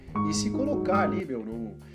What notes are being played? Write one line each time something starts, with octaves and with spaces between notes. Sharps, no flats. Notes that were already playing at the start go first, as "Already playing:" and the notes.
G#2 C#6
G#2
D#4
F#3
G#2 D#6